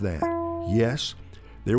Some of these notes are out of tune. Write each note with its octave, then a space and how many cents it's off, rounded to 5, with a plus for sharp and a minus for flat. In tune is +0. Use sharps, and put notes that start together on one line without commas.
E4 +35